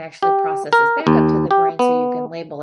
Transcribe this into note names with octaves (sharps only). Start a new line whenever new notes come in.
G4
A#4
D#2
G4
B3